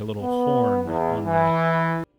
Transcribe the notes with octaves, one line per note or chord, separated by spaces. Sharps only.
B3
E2
E3